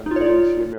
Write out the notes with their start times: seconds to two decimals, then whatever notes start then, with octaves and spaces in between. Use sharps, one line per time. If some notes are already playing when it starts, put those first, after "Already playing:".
0.06 D#4
0.11 F4
0.16 C#5
0.21 D5
0.26 F4